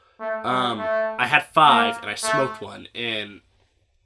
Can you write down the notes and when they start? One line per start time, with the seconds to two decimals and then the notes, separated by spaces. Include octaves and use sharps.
0.20 A3
0.49 G3
0.78 A3
1.65 A#3
2.23 A3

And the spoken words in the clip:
Um, I had five and I smoked one, and